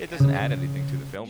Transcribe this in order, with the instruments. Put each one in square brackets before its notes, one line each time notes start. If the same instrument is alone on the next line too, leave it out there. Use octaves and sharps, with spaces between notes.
[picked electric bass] C#3